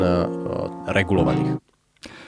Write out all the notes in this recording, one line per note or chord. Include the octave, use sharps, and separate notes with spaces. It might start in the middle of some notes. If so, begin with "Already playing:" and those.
Already playing: F3 A#3 C#4
C3 D#3 F#3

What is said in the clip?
uh, regulovaných.